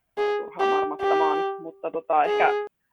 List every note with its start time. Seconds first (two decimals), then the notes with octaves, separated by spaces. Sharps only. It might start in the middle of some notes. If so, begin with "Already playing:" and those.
0.18 G#4
0.60 G4
1.01 G4
2.26 G#4